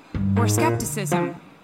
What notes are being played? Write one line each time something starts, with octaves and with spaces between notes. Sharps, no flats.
G2
G#2
A#2
D3
F3